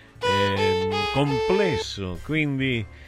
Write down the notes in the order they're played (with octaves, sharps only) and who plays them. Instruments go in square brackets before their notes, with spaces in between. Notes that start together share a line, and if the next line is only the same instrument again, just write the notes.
[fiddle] B4
A4
G#4
A4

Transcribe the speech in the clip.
ehm, complesso, quindi